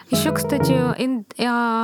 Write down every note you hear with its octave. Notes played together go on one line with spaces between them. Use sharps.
F#2 D#3 G#3 E5
B4
A#4
F2 C#3 E3 A#4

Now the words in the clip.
Еще, кстати,